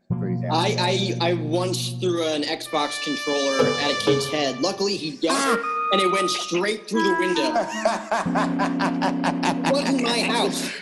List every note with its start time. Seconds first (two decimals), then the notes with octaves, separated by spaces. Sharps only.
0.10 B2 F3 F#3 A#3
2.68 D5
3.59 G2 B2 D3
4.07 C#3
5.47 A#4
5.63 D#6
6.93 E4
7.35 D#4
7.73 A3
8.25 F3 B3 C#4